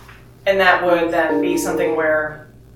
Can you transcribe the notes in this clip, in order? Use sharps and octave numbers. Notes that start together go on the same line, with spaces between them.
E4 E6
D4 G#4 A#4 D5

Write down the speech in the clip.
and that would then be something where